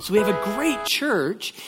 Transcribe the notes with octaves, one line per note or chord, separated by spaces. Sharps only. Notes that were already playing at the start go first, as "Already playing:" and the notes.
E4 G#4 B4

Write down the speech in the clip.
So we have a great church